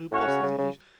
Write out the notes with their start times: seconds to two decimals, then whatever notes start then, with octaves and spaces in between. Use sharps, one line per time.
0.12 A2 C#4 F#4 C#5 F#5
0.27 C#3
0.43 C#3
0.58 C#3